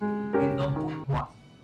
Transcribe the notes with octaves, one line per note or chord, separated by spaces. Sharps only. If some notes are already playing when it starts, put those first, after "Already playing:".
Already playing: G#3
C#4 G4 A#4
D#3